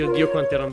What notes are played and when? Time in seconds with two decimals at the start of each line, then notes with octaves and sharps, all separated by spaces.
0.02 F4
0.07 A#4
0.12 C#5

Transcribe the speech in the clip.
oddio quanto erano